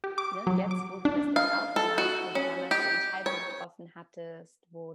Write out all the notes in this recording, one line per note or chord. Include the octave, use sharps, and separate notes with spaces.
G4
D6
F#3
D6
D4
F5
A4
F#4
C#4
G4
C#5